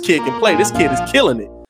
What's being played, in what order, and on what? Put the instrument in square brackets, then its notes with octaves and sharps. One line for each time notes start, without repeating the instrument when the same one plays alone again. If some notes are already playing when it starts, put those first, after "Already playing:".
Already playing: [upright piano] F4
A#4
[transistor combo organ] A#3
[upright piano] A#4
[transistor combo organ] G#3
[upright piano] A#2
[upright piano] A#1 [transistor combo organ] F3